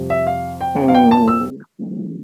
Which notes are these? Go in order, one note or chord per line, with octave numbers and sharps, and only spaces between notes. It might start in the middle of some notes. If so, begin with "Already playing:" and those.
Already playing: F2 C3 G3
E5
F5
G5
F5
G5
A5
E6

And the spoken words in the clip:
Вы